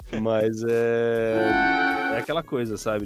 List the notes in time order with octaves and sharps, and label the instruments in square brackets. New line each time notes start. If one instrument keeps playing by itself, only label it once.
[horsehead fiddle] C#4 A4 [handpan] E4 F4 [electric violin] F#5 G5